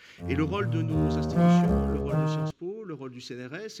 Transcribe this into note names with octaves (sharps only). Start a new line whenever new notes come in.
F2
A#2
D#2
F3
C#2
D#3